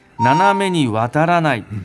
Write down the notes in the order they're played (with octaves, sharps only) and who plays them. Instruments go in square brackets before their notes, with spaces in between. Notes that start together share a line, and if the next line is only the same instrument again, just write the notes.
[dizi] A#5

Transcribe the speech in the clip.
斜めに渡らない、